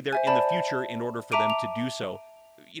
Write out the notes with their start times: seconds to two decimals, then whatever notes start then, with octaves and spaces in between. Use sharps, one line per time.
0.13 C5 E5 G#5
0.27 C5 D5 A5 B5
1.32 E5 A5 A#5 D6 D7 D#7
1.50 F7